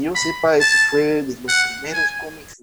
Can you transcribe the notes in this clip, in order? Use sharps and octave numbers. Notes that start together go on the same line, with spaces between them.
B5
A5
F#5
G#5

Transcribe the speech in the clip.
yo sepa, eso fue de los primeros cómics